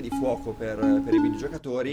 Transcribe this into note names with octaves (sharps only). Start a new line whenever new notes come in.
C#4
C#4
E4
D4